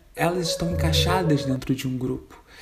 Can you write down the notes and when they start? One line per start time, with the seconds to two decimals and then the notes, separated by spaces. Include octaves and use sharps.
0.17 B4
0.44 C#5
0.71 E2 D3 C#5
0.91 B4
1.09 A4
1.27 C#5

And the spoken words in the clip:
elas estão encaixadas dentro de um grupo.